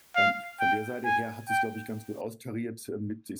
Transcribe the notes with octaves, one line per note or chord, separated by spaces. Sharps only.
F5
G5
G#5
G5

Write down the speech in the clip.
Ähm, von der Seite her hat es, glaube ich, ganz gut austariert äh, mit, ich